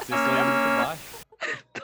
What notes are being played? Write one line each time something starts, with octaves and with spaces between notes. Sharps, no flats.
A#3 C#4 C#5 E6